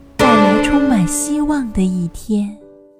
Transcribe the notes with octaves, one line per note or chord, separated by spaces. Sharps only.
D4 A4 C5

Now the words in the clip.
带来充满希望的一天。